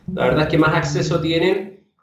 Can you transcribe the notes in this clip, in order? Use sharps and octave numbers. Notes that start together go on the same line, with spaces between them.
F#3
F3
D2 D#3
D#3
D3 D#3
D3
F1 D#3